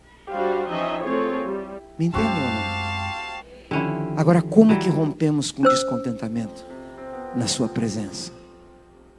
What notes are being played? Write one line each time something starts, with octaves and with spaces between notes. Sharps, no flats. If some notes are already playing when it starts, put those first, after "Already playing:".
G3 D4 F#4 C5 F5
E3 F3 C#4 D#4 D#5 E5
A3 C4 F4 G#4 C#5
G3
F#2 G#3 C4 F#4 G4 F5 A5
D3 D#3 F3 C#4 E4 G4
E3 F#3 G3
C#4 C5 E6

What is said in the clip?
Me entendem ou não? Agora, como que rompemos com descontentamento? Na Sua presença.